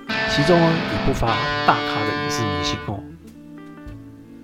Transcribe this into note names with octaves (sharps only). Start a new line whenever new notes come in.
C2 A3
D3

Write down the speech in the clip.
其中呢，也不乏大咖的影视明星哦。